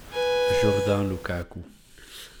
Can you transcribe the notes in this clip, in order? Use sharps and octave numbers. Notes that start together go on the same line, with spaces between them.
B4 G#5